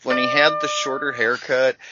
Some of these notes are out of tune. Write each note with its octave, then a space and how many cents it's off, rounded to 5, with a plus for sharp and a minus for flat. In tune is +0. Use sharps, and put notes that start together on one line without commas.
D5 +35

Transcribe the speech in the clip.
When he had the shorter haircut,